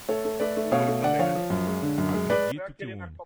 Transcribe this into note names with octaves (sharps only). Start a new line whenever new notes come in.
A3 A4 C#5
A3
A3 B4 D5
A3
B2 C#5 F5
A3
D3 D5 F#5
F3 C#5 F5
F3
F#2
G#3
D3
F#2
G#3
G#3 B4 D5